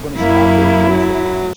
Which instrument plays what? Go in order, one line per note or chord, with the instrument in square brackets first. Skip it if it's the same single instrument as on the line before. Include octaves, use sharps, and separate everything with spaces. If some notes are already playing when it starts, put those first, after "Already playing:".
[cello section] F#2 E4 [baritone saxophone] A#3
[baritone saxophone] F#3